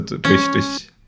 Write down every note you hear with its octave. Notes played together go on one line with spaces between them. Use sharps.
C#4